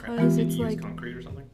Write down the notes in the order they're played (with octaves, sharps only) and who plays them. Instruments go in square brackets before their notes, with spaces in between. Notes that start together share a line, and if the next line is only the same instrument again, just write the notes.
[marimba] E3 G#3 B3 F4 G4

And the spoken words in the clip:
Because Did it's you use like- concrete or something.